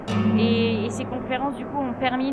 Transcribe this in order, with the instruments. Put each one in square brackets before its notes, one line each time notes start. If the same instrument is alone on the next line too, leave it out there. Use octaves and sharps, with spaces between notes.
[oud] G#2 F#3 A3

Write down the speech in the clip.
Et, ces conférences du coup ont permis